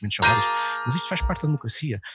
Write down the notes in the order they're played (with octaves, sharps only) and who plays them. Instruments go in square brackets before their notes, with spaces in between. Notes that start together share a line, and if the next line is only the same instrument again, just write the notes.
[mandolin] A#3 G#4 A5 [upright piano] A#5 G6 D#7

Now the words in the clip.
menos saudáveis, mas isto faz parte da democracia.